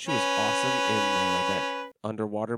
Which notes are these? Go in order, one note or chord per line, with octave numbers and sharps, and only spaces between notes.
C#4 B4